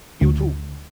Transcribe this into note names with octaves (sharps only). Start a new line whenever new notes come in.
D2